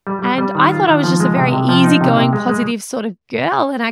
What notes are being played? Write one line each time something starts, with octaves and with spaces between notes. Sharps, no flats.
G3
G3
G3
D#3
F4
D#3
F3
G#3
C3
C3
F3
D#4
C3
C3
G#3
G#3